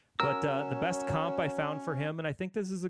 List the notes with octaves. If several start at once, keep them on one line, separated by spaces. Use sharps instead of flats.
F#3 C#4 A#4 E6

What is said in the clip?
But uh, the best comp I found for him, and I think this is a